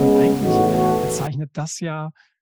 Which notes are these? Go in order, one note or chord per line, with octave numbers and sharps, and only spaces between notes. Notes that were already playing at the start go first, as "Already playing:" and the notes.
Already playing: C#3 G#3 B3
A2 E3 B3 D#4 F#4
F#4 A4